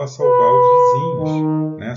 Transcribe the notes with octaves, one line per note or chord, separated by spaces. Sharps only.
B4
D#3